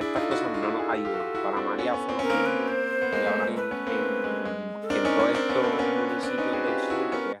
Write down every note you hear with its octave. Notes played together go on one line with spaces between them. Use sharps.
D4 E4 G#4
D#4 F4 G#4
A4
E4 F#4
F#4 A4
F4
E4 F#4
G#4
F4 G4
F4 G4
F#4
F4 G4
E4 F#4
C4 D4
B3 C#4
B3 C#4
C4
C#4 A#4
A#3 C4
B4
C5
B3
G#3 A#3
A3
G#3
A3 B4
B3 C#4
A#3 C4
A3
G#3
G#3
A4
C4 D4 A#4
C#4 D#4
C#4 D#4
C4 D4
B3 C#4
A#3 C4
A4
B3 C#4 A#4
B4
B4
C4 D4 B4
C#4 D#4
F#4 G#4
F4 G4
E4 F#4
B3 C#4 A#4